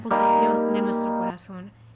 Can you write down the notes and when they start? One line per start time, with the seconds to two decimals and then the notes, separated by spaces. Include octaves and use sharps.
0.11 G3 A#3 D#4